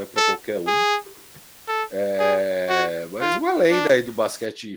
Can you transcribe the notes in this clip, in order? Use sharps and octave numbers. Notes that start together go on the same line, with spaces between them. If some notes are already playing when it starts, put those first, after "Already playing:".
A4
G#4
A4
G#4
F#4
F4
D4